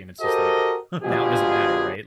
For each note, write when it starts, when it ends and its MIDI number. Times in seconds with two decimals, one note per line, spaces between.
0.21 0.76 66
0.21 0.76 67
0.21 0.76 69
0.21 0.76 70
0.21 0.76 72
0.21 0.76 75
1.03 1.92 47
1.03 1.92 50
1.03 1.92 53
1.03 1.92 65
1.03 1.92 67
1.03 1.92 68